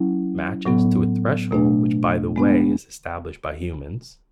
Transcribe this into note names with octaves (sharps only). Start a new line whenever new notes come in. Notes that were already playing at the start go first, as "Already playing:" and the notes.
Already playing: F#3 C#4 E4
A2 F#3 B3
B2 A3 D4
G#3 B3 D4